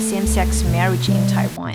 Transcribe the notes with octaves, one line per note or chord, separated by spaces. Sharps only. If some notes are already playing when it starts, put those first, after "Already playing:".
Already playing: A3
C#2
B2
B2 G3